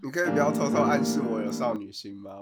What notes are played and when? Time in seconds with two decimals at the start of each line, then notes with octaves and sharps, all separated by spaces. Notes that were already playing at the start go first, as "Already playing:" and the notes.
0.24 A2 E3 G3 A#3 D4
0.72 A2 E3 G3 A#3 D4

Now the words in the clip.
你可以不要偷偷暗示我有少女心吗？